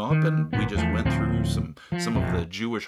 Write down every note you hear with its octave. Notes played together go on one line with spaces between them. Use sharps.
D#3
G#1 A#2 B3
E2 F3 A3
D2 A2 F3 C4
F3
E1 A#1 F2 C3